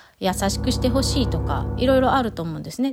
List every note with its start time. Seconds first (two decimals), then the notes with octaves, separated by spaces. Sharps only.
0.28 G#1 C#2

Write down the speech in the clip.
優しくしてほしいとか、いろいろあると思うんですね。